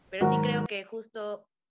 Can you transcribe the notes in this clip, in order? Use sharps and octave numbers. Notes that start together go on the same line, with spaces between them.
G#2 D#3 F#3 F#4 A#4